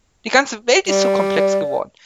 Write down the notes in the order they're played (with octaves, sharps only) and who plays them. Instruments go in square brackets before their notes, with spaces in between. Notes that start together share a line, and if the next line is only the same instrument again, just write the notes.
[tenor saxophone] G3 [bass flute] D5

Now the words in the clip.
Die ganze Welt ist so komplex geworden.